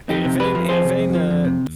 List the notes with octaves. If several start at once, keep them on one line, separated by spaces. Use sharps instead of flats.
F2 D#4 G4
C3
F2 G4 B4
F3
F2 G#4 C5
C3
F2
F3
F2
C3